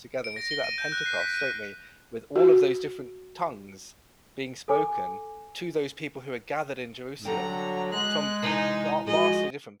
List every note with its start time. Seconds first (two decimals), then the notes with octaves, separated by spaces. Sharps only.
0.24 D7
0.36 A#6
0.51 G7
0.64 D#7
0.78 G6
0.92 F#6
1.06 C7
1.20 B6
1.34 D#7
2.36 F#4
4.68 A4 G#5 D6
7.25 D3 F#3 G3 A4 G5 A#5
7.92 G#3 F#6
8.42 C3 E3 D#4 D#6
9.06 F3 G#3 F#4 G#4 D#5